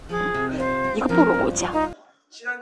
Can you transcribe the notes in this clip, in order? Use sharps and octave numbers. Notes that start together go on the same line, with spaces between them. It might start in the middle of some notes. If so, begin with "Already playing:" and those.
F3 G#4
C3
F4 C5
C4
F3 A#4
G2
F4
D#4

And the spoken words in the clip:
嗯，一个部落国家，